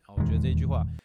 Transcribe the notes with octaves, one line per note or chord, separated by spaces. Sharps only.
D#1 E2 D#3 G#3